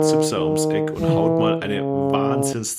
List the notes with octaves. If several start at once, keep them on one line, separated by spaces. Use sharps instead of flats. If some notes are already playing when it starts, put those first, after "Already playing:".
Already playing: D#3
D#3
E3
C#3